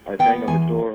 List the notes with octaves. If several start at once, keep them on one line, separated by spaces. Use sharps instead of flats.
B3 G5
E2 G#5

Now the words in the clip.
I banged on the door.